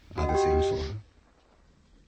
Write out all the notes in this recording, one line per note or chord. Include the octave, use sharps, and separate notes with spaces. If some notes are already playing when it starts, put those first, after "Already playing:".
F#4
D#5
G5
G4